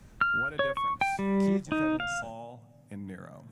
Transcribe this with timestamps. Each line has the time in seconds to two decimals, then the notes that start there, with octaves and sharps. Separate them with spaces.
0.21 F6
0.59 C#5
0.77 C#6
1.01 G5
1.19 G3
1.72 D#4
2.00 F5